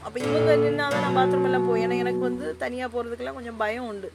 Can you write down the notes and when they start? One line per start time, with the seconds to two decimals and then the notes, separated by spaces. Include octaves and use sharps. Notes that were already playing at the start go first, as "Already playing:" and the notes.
0.20 A#2 D3
0.91 B2 F#3 A#3